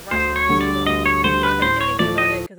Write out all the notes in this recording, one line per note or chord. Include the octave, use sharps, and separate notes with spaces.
D2 C5
C#5
D3 G3
D5
D2 D#5
C#5
D3 G3 C5
B4
A2 C5
C#5
F3 A3 D5
D#5